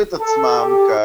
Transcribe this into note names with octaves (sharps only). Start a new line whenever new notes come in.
A4
G4